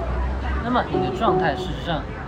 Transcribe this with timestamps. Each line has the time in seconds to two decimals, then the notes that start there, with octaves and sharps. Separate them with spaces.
0.93 F#3 F#4
1.27 F#3 F#4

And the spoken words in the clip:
那么你的状态事实上